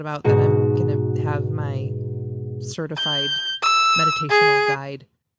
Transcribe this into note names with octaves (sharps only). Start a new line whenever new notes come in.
G#2 B2 F#4
G6
E6
G#4